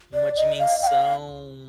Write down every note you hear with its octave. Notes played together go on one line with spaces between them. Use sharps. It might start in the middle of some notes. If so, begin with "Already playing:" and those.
D5
D#5
F5
G5
F5